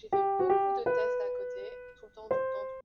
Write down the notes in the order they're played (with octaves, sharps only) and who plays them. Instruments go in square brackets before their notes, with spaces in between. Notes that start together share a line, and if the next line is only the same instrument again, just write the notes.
[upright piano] G4
F#4
G4
B4
C5